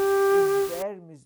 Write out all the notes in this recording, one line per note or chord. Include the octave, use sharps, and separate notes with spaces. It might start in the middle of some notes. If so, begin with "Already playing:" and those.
Already playing: G4